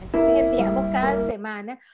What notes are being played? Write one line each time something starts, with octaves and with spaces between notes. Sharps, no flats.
A#3 E4
G3
A#3